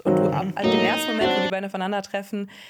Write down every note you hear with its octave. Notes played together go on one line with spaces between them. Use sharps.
G2 D#3 F#3 C4
A2 F#3 A#3 D#4
F#3 C4 D4 F#4